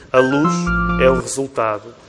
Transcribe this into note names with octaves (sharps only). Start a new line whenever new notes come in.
G6
F6
F3 C6 E6
A1 D6 F6
F3 D6 F6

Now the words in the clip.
A luz é o resultado